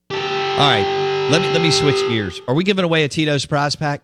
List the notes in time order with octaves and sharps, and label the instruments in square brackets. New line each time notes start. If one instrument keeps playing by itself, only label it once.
[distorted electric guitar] G4 A4